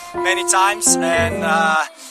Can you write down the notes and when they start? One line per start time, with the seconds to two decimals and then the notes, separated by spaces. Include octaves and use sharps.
0.14 F4 B5
0.86 F3 C4 G5
1.13 F#1 A#4 B6
1.30 F#3 G#3 D5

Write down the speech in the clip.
many times. And, uh,